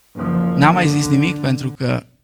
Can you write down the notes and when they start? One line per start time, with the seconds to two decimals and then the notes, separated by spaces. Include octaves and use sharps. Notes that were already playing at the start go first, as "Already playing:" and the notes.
0.15 F#1 F3
0.73 D3